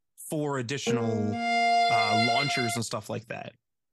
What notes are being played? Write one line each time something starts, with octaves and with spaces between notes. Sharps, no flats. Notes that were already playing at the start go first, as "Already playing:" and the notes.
A#3
F5